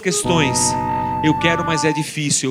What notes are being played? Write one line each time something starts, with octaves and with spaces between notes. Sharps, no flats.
G#4
F#1 B2 D#4 A5
D4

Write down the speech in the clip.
questões. Eu quero, mas é difícil.